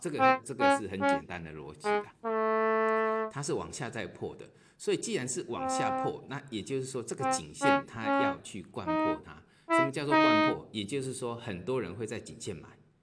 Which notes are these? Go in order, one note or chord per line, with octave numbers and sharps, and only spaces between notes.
C4
C#4
C#4
G#3
A3
C4
C4
C#4
C#4
D#4
E4
D#4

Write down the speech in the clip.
这个这个是很简单的逻辑啦。它是往下再破的，所以既然是往下破，那也就是说这个颈线它要去贯破它。什么叫做贯破？也就是说很多人会在颈线买，